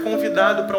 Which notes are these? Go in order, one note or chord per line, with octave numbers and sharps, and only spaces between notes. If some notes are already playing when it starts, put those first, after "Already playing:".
Already playing: E4
C#4 D5
G#3 E5